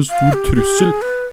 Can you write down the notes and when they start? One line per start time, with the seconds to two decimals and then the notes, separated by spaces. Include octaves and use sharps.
0.10 F5
0.33 G4
0.55 G4
0.79 G#4
1.02 B4